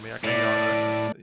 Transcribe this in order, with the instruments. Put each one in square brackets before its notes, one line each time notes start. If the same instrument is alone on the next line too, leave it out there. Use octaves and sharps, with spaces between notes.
[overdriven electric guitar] A2 [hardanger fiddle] D5